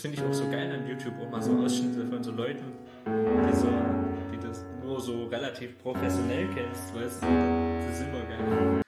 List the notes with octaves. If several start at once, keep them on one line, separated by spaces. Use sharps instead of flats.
C#3
A2
B2
A2
E2
F#2
E2
F#2
F#2
E2
A2
F#2